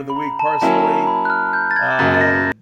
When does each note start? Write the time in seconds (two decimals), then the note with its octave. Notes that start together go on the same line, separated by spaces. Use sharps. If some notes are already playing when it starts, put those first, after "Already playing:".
Already playing: C#3
0.10 B5
0.16 A#5
0.39 A5
0.61 F#3 A#3 C#4 E4 A5
0.79 A5
0.84 A#5
1.07 B5
1.25 F#6
1.30 F6
1.53 G6
1.71 A6
1.76 G#6
1.99 F#2 C#3 F#3 A#3 A6
2.15 A6
2.21 A#6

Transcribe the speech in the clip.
of the week, personally, uh,